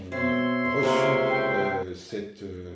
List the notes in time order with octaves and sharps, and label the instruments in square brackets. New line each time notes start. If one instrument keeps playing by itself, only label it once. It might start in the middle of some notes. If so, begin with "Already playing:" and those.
[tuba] B2 [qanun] C4 [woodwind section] C#5 E5 C6
[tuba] C#2 [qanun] C3 A#3 C#6
[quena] G5